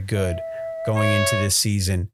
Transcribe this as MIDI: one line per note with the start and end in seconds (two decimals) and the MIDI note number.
0.15 1.42 76
0.97 1.46 73